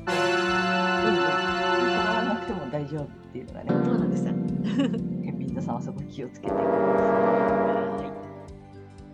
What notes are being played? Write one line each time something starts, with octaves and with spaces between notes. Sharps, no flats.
F#3 F4 A5 E6 F#6
C#3 F3 G3 A#3 B3 D4
G2 C#3 E3 A#3